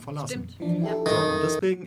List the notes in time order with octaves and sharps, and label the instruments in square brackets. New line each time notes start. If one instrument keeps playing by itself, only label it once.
[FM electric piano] E3 F3 D4
E4 G4 A4
[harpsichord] D#3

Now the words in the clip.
verlassen. Stimmt. Ja. So, und deswegen